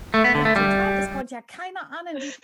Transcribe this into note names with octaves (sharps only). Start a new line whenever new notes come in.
A3
B3
D3
A3
G3